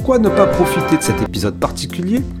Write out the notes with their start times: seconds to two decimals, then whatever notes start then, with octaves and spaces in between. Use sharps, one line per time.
0.22 D2 C3 G3 C4
0.35 D5
0.62 G5
1.02 C3 G3 C4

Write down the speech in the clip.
pourquoi ne pas profiter de cet épisode particulier